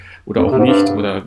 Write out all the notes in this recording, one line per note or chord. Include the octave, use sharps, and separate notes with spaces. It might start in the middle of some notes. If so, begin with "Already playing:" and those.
F2
G2
C3
G#2
G2